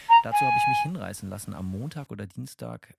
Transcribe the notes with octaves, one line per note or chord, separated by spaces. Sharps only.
A#5
G#5